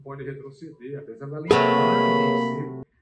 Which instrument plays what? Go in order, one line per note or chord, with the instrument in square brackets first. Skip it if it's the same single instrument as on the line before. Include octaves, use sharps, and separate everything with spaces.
[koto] C3 F#3 A3 [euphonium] A#3 [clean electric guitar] G#4 B4 C#5 [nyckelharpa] B5